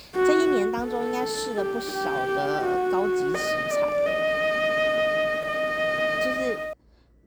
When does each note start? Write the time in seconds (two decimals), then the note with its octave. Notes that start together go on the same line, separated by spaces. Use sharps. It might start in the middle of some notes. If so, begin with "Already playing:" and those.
0.16 F#4
0.86 A4
1.58 G4
1.93 G4
2.65 F#4
3.35 D#5
3.71 D5
4.06 D#5
5.48 D#5